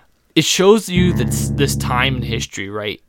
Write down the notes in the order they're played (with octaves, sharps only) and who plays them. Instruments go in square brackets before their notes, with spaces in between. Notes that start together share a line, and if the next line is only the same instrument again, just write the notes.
[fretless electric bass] C#2 A2